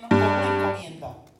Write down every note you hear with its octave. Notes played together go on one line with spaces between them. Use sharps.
G2